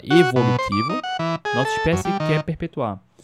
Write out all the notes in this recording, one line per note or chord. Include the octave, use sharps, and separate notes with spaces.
F#4
B2
C5
D6
D#4
F#5
E3
G#4
A4
F#2
G3
D#3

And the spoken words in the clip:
evolutivo, nossa espécie quer perpetuar.